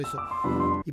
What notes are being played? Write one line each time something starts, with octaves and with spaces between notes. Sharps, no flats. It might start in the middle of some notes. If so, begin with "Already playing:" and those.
E6
D6
C6
F2 C3 G3 B3 D4 B5
C6